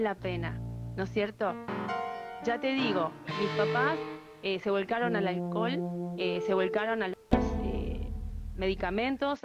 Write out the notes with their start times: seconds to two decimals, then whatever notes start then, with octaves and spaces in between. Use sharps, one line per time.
0.19 A#1
1.49 A#3
1.68 G2 B2 F#3 G#3
1.88 A#4 F5 F#5 C6
2.42 D4
2.78 A#2 D3 D4 D#4
3.29 D#3 A4 C6
5.01 F3
6.19 A4
7.33 D#1 C#2 A3 B3